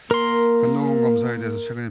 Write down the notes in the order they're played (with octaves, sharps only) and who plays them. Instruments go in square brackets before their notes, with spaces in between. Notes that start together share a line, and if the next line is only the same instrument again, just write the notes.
[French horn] A#3 [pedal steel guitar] A#4 C6